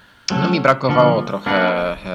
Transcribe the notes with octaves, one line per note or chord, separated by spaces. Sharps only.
F#3 A3 C#4
D3 F3 A#3
A#3 D4 F#4 B4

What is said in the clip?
No mi brakowało trochę